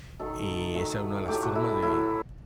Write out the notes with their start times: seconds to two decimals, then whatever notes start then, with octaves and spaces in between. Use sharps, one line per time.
0.19 D#3 F#3 A3 A4
0.74 D#3 F#3 A3
1.28 A2 F#3 A3 G4
1.42 F#4
1.55 E4
1.69 E4
1.82 A2 F#3 A3 E4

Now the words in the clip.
Y esa es una de las formas de,